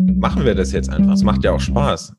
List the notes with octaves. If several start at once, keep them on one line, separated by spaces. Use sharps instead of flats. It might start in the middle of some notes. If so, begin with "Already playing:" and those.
Already playing: F#3
C2
C2
C2
C2
G3
C2
C2
C2